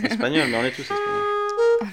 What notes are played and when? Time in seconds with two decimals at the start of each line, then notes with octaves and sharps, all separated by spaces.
0.90 G#4
1.57 A#4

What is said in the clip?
Espagnol, mais on est tous espagnols. On